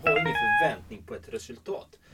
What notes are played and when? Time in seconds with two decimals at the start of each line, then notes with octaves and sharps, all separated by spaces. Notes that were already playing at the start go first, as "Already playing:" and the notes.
0.07 E5
0.16 F5
0.26 A#4
0.35 G#5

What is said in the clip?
Ha ingen förväntning på ett resultat.